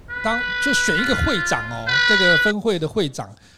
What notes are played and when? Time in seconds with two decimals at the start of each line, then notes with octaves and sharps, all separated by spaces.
0.10 B4
0.97 F4
1.87 B4